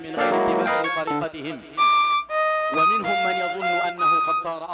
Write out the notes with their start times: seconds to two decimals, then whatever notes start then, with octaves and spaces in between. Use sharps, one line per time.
0.17 A#3 D4 A4 D5 F5 G5
0.31 F#3 G#3 A#3 E4 F#4
0.66 A#4 B4 D#5 F5 G5
0.84 C#6 G#6
1.07 D3 A4
1.78 D6
2.31 D#5
2.76 D#6
3.05 F5
3.61 F5
4.00 D#6